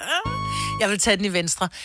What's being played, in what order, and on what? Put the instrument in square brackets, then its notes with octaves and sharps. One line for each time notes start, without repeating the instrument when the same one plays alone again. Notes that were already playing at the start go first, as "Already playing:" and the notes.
[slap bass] G#1 G#2 [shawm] C#6